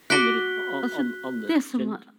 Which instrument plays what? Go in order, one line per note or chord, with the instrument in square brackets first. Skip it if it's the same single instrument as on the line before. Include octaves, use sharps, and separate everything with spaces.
[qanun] F#4 D6 [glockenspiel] F#6 B6 G7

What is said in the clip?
Andre, an, Altså, andre Det som, var,